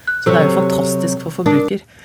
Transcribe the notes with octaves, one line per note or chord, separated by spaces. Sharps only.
F#6
C3 F#3 A4 C5 E6
D4 A#4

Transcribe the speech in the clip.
Så det er jo fantastisk for forbruker.